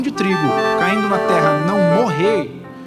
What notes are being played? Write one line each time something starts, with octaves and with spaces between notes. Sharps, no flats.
G4
G4 A5
A3 G5
A5
G4
G4 G5
E5
G4 G5
A3 D5
G4
D4
D4
D4
A4
A4
D4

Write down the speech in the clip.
de trigo caindo na terra não morrer,